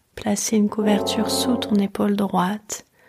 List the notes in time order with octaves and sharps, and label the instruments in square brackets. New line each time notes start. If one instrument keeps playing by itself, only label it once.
[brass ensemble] F#2 C#3 C4 [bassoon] A3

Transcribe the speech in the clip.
Placer une couverture sous ton épaule droite